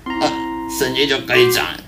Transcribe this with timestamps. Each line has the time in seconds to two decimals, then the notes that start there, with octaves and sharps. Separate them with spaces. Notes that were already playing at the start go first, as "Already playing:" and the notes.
0.06 C4 E4 A#5 C6
1.33 F#4 C6 D6 G6 B6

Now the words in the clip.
那圣经就可以讲，